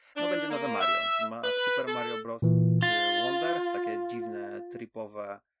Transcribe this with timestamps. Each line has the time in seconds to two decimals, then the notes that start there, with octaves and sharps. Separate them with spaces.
0.16 D4
0.50 A#3
0.81 E5
1.44 B4
1.87 A4
2.42 A#2 E3
2.83 F4 A6